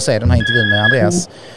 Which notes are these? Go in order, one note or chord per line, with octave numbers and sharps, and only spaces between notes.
F2
G#6
F3